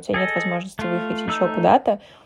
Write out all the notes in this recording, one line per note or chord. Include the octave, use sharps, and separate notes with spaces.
G#4 A4 D#5
A3 F4
A3 D#4 E6